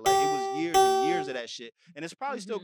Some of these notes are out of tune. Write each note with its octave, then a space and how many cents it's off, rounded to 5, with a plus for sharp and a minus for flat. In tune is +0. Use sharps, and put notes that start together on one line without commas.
G4 -10
G4 -30